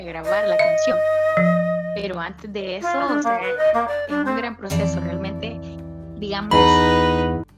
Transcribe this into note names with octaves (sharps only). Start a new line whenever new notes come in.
D#5
E5
F3
F4
D4
A#3
B4
D#5
A#3
D5
D4
C4
F2 E3 D5
E2 D#4 B4 B5